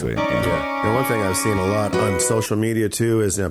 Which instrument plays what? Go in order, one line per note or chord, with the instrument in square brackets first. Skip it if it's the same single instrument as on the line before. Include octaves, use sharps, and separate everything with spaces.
[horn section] C#4 [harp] D#4 D5 [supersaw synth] A#5 C#6 D6
[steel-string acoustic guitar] F#4 D#5 [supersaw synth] B4